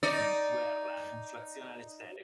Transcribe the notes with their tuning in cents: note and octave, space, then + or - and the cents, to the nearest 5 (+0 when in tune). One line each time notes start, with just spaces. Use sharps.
D#4 +0 D5 +0